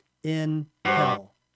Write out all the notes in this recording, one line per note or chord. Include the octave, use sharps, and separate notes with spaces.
G2 F#4 C5